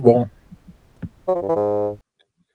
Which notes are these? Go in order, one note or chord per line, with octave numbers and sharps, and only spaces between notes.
F#3
F3
G2
E3
G#2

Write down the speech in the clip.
bom.